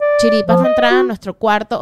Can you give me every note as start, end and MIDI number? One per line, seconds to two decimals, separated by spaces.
0.01 0.40 74
0.46 0.63 53
0.64 0.88 75
0.90 1.05 66